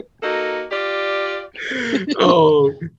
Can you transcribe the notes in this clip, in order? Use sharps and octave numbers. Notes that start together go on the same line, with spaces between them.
A#3 D#4 F#4 A4
F4 G4 D5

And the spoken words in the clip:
oh,